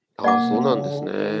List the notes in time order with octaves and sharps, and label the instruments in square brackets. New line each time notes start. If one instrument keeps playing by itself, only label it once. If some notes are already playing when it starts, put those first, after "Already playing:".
[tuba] A#3 [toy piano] D5 F#5 D6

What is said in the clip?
ああ、そうなんですね。